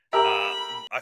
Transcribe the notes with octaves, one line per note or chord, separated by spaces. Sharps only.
G4 A#4 E5 B5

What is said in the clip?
uh, I